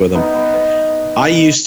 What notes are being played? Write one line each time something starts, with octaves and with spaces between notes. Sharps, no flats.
B3 D#4
B3
B3